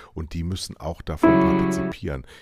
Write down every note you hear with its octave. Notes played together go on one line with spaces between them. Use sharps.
C#3 F#3 G3 E4